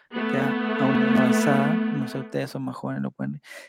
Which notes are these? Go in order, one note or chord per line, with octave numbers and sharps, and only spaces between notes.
A3 B3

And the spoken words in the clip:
ya a una edad avanzada, no sé, ustedes son más jóvenes, lo pueden.